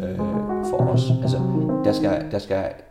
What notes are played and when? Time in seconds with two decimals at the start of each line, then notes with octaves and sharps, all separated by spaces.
0.19 G#3
0.33 G#3
0.49 F#4
0.63 F#4
0.80 C3
0.94 C3
1.10 C3
1.25 C3
1.39 F#3
1.54 D#3
1.69 C4
1.84 D#3
2.00 D#3
2.15 D#3